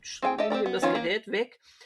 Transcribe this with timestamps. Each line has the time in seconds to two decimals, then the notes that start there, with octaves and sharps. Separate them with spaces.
0.22 C4 G#4 F5 G5
0.38 G4 A4 D#5 E5
0.50 C4 G4 A#4 D5
0.66 B3
0.82 D#3 F3 B3 C#4 F4
0.95 A#3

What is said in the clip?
nimm dem das Gerät weg.